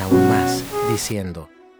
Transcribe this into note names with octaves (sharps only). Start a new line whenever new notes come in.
B2 F#3 C#4 F#4
G#4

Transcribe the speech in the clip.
aún más, diciendo,